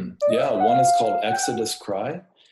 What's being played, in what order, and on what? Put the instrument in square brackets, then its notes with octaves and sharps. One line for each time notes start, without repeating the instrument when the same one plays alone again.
[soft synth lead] D5
D#5
E5
F#5
F5
F#5
G5
F#5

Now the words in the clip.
yeah, one is called Exodus Cry,